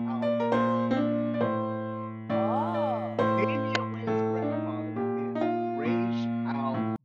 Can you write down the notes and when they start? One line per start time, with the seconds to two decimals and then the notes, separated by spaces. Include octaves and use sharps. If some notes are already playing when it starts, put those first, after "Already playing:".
Already playing: A#2
0.22 D5
0.40 A#4
0.52 A#2 C5
0.91 C4
0.96 D4
1.34 D5
1.41 A2 C5
2.30 A2 D5
2.74 D5
3.19 A2 C5
4.07 A2 A4
4.42 D4
4.52 D#4
4.96 A#2 G4
5.35 D#4
5.41 F4
5.85 A#2
6.74 A2